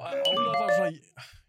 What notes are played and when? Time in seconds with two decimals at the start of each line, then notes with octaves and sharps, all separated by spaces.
0.12 C#5
0.25 F#7
0.37 D6
0.54 F5
0.69 D5